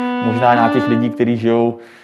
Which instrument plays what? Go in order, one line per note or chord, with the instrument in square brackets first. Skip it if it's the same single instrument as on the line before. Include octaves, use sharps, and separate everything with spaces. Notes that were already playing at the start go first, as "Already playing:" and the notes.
Already playing: [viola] B3
D4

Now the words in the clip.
možná nějakých lidí, kteří žijou,